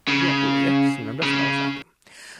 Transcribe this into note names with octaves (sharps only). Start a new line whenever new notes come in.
C#3
C#3